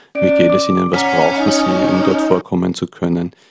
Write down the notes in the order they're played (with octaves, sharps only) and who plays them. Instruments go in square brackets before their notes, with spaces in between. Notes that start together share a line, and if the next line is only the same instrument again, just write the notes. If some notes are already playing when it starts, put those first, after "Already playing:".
[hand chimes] C#4 D5 D7
D6
[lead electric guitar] C#4 [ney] F#5 [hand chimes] A#5 F6 B6
[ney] D#4 [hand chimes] D#5